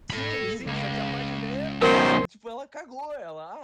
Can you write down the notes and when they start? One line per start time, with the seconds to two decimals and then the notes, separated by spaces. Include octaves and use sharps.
0.10 A4 B5
0.66 C#2
1.82 F#2 B2 D#3 A#4 C5